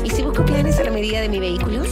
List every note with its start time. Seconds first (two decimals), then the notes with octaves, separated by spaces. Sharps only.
0.13 A4
0.38 F#1 F#2 D3 A3 B4
0.52 C#5
0.64 D5
0.78 C#5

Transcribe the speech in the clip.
¿Y si busco planes a la medida de mi vehículo?